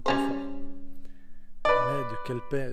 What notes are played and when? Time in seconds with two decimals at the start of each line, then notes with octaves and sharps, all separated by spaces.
0.06 G3 C#4 C5
1.65 B4 D5